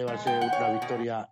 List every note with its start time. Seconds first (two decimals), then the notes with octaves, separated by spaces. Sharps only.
0.08 G#3
0.27 G5
0.41 F#5
0.53 C#5
0.82 B2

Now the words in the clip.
llevarse una victoria